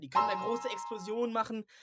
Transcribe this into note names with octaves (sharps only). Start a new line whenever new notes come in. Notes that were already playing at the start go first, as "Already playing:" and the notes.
G#5 A#5 C6 E6